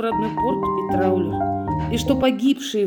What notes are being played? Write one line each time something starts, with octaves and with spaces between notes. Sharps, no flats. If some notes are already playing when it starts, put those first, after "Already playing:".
D#3 A#5
A#5
G3
C6
G2 G5
G2 G5
F5
D#2 A#5
C4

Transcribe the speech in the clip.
родной порт и траулер. и что погибшие